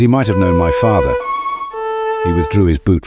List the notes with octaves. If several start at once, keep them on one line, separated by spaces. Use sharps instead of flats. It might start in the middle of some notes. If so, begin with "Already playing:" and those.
B4
C#6
A4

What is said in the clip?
he might have known my father. He withdrew his boot